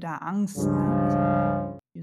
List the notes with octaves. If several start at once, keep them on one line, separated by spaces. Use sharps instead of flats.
C#2 G2 C#3 F3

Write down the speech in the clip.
da Angst, ne? also hier